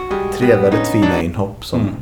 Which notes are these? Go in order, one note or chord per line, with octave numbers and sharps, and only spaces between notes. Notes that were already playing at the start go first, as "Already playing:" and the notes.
Already playing: F#4
G3 G#3
G3 B3
C#4 D#4
F#3 D4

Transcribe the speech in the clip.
tre väldigt fina inhopp som Mm.